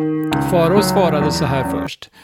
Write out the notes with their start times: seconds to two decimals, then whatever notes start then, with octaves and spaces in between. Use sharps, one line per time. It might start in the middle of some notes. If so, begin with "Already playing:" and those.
Already playing: D#3
0.31 C#2
0.77 F#3
1.21 E2
1.65 C#4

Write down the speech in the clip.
Farao svarade så här först.